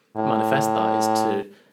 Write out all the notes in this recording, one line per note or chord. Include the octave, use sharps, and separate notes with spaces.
A2